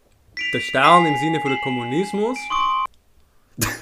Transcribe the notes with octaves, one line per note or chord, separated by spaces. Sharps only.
B6 D7 F7
G#5 B6 C7 F7
C7 E7 F#7
D7
C6 C#6 D#6 D7